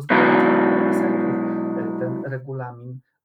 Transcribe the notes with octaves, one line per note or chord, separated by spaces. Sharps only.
B2 F#3 G#3 D4 E4